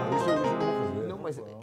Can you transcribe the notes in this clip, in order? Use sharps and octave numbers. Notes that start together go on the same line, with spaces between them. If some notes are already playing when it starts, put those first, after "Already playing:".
Already playing: C3 F3 G#3 C4
A#4
C5
D#5
C5
C3 G#3 C4 A#4
G#4